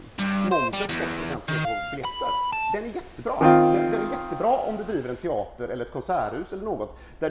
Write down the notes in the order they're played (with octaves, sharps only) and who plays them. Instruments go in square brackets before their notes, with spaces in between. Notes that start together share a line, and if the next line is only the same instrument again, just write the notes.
[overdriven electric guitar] G2
C5
G3
E2
D#3
F5
B5
A5
[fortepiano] D#3 C4 F4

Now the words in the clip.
momsen på 6% som är på biljetter. Den är jättebra. Den, den, är jättebra om du driver en teater eller ett konserthus eller något där